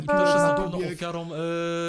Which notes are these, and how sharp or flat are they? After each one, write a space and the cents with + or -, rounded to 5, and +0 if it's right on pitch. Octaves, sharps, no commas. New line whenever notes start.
D4 -20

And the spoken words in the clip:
I piłek też jest na na pewno dobieg. ofiarą, e,